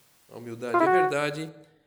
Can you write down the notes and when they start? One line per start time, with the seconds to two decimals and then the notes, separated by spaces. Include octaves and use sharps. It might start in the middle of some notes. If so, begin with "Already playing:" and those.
0.74 F4
0.80 E4
0.86 F#4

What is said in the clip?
A humildade é verdade.